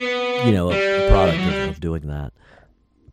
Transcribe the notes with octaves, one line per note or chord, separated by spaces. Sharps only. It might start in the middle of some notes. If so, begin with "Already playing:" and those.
Already playing: B3
G3
E3
F#3
G3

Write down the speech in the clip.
you know, a, a product of, of doing that